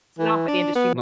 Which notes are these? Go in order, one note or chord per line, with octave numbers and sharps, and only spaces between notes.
E3
D4
B3